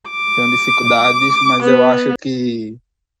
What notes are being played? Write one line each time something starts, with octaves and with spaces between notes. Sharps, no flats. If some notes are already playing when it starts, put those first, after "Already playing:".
D6
B3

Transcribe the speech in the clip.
tenho dificuldades, mas eu acho que